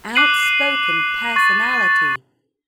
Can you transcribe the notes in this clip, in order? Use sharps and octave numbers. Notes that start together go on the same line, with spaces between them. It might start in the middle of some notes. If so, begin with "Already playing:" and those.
D6 F#6 C7 D#7 F#7
C#6 A6